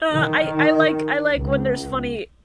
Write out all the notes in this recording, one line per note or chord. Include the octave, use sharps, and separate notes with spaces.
D#3
C#2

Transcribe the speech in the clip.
uh I I like I like when there's funny